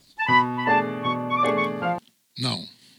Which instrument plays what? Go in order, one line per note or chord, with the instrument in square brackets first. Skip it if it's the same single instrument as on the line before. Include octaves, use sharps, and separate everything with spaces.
[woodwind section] A5
[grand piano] B2 [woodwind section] B5
[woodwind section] B5
[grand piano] A3 D4 G#4 D5 [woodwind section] A5
[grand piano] B2 [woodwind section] C#6
[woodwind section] C#6
D6
[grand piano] A3 D4 G#4 D5 [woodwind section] C#6
[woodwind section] C#6
[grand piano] F3 [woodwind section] F5